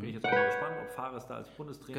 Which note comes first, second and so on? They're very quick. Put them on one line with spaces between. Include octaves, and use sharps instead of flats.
F#5 G5 B4 C#5